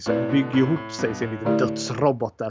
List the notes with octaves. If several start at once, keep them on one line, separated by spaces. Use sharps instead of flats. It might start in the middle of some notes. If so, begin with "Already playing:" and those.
A2 C3 A3 E4 B4 D5
B2 D3
A2 C3
A2
G2 B2
A2
D3 A3 E4 G4 D5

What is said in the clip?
Så den bygger ihop sig sin liten dödsrobot där.